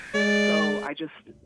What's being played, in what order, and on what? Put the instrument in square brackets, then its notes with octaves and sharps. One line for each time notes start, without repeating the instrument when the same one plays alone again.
[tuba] G#3 [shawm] D5